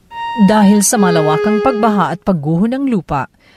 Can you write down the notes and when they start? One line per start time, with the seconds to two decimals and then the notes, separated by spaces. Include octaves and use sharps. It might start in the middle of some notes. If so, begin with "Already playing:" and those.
0.13 A#5
0.95 G#4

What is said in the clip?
Dahil sa malawakang pagbaha at pagguho ng lupa,